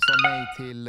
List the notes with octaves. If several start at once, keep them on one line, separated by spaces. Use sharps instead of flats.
F6
F#6
F6
D#6
F#5